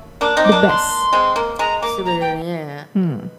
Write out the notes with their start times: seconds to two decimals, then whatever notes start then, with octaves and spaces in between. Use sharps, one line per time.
0.21 A#3 D4 D6
0.37 C4 D#4
0.44 D6
0.52 A#3 D4
0.68 C6
1.13 G#3 C4
1.36 A#3
1.59 G#3 A#5
1.82 A#3 D6
2.05 A#5
2.21 G5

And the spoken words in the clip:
the best? Sebenarnya ya, Hmm.